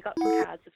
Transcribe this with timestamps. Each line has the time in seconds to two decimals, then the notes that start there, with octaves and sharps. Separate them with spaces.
0.17 E4
0.21 F#5
0.25 A4